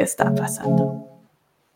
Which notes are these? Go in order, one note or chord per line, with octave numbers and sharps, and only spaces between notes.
C#3 F#3 A3
C#3 F3 A3 C#4